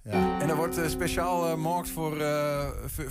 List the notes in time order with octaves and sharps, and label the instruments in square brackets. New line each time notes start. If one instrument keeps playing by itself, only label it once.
[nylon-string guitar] F#3 C4 F#4 A4 G5